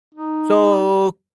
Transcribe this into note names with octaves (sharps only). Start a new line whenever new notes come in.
D#4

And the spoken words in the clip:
So,